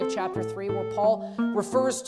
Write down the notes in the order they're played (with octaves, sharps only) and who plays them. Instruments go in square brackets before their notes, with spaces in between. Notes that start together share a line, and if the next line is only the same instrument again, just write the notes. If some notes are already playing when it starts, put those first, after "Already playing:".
[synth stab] C4 [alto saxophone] A4
[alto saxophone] F#4
[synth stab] A2 [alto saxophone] A4
[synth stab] A2 [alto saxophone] A4
[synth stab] G3
[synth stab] A#3 [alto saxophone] A#4
[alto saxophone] G4
[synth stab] A#2 [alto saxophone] F#4